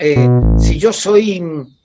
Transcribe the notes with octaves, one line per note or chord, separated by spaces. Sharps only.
B2
A1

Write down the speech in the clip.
si yo soy